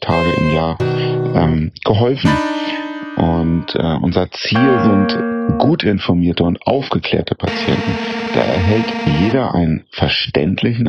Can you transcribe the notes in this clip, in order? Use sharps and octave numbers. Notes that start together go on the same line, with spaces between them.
C5
B2 D#3 F#4 D5
D4 D#4 B5 A6
A#3 C#5 G5
A3 A#3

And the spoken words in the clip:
Tage im Jahr ähm, geholfen. Und äh, unser Ziel sind gut informierte und aufgeklärte Patienten. Da erhält jeder einen verständlichen